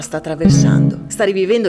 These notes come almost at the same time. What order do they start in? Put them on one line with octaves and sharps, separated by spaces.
G3 C#3 E3 G#3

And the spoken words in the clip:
sta attraversando. Sta rivivendo